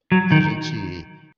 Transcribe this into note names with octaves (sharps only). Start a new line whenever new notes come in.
F#3
D#3